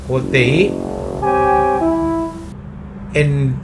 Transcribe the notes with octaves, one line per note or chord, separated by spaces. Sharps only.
F#1
C4 G4 C#5 G5 G#5
E4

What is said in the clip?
खोलते ही इन